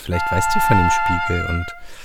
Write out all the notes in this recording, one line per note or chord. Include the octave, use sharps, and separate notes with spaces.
F5 A5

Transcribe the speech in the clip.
Vielleicht weißt du von dem Spiegel und